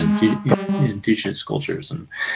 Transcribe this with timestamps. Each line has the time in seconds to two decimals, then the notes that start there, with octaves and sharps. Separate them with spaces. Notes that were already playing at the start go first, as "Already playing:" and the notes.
Already playing: G#3
0.49 G3
0.69 G3